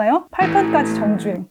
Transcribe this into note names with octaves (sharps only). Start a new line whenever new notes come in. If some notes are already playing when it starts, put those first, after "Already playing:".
A2 E3 A3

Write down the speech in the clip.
있잖아요. 8편까지 정주행.